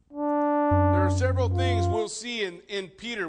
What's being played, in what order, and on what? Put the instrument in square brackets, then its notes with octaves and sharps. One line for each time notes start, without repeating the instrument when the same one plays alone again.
[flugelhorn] D4
[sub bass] F#2
[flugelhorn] F4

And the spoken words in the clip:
There are several things we'll see in, in Peter.